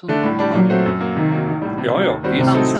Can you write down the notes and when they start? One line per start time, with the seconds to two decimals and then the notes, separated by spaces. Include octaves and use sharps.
0.08 D3 A3 D4
0.23 A2 G3
0.39 G3 D4
0.54 A#2 F#3
0.70 A3 C4 F#4
0.86 F#2
1.01 F#3 A#3
1.16 C3 D#3
1.32 F#3 A#3
1.47 A1
1.62 A2 G3
1.78 C3
1.94 F#3 A#3
2.08 D#2
2.23 D#3 G3 C4 F#4
2.39 A2 C3
2.54 F#3 C4 D#4 A4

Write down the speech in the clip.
hon har Ja, ja, visst.